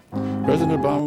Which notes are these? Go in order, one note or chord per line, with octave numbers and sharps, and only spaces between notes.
G#1 G#2 G3 C4
F1 F2 C3 G#5
G#5
C3 G3 C4 G#5